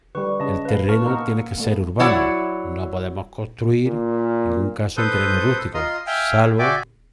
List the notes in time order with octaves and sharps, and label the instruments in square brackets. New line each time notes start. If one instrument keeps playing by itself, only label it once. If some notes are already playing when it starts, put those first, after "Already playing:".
[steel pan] D3 G3 [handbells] B4 C#6
[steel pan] C#3 [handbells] D#5 A5
[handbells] B4 F5
A5 C#6 F6
[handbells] A#3 F#5 [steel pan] B3 D#4 A#4
[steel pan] A3 B3
[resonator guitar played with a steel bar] F#3 E4 D5 F#5
[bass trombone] A#2
[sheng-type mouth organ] A4 B4 C5 D#6 G6
F4 D#5 A#5 C6 D#6
E5 F5 G5 G#5
F#4 D5 E5 G5 G#5 D6